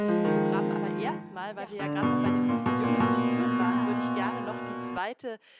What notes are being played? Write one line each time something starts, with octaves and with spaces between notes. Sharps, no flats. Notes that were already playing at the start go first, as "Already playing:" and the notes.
Already playing: G#3
F3
D#3
D3
B2
B2
A#2
B2
A#2
B2